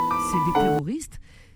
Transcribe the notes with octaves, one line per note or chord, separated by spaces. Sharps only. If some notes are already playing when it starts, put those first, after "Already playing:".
Already playing: E3 B3 A5 B5
D6
B5
D3 A3 D4 F#5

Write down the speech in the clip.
c'est des terroristes